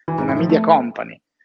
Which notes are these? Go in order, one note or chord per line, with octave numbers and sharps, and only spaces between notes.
E3
G#2
A2
F3
A3